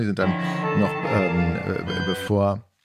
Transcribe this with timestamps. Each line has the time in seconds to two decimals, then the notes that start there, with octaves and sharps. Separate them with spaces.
0.18 D3 D#3 F3 C#4 E4
0.58 D#3 A4 A5
1.02 G#4 A#4 D5 F5 A5
1.35 F#2
1.83 F#2 B4 G6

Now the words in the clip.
Die sind dann noch ähm, äh, bevor